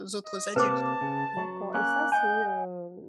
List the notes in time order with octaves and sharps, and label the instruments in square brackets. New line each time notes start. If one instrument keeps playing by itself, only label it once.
[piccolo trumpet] D#5
[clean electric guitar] C3 A#3 [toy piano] B4 C5 D6 [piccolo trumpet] A5
[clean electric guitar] C#3
F#3
[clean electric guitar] A#3 C#4 [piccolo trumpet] F#6
[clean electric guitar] D#5 F#5 G#5 [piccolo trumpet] G6